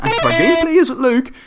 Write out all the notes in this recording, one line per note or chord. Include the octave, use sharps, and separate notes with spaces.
A4
A#4
E5
D5
E4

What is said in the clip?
En qua gameplay is het leuk.